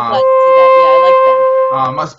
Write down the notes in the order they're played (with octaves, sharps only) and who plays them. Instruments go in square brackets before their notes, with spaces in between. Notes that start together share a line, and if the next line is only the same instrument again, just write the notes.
[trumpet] C5